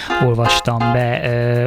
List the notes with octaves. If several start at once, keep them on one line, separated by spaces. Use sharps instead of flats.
F4 G#4 C5
F4 G#4 C5
F4 G#4 C5 F5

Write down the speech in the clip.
olvastam be,